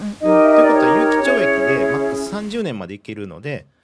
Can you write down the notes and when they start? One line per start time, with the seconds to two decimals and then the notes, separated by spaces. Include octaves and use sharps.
0.21 D#4 G4 A#4 D#5
0.43 E5
0.53 D#5
0.62 D5
0.72 C#5
1.23 C#4 E4 G#4